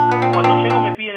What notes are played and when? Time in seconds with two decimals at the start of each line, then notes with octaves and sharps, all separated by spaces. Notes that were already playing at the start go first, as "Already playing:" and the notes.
Already playing: A#2 D4
0.11 B3
0.22 C4
0.33 C#4
0.44 C4 D4
0.70 C4 D4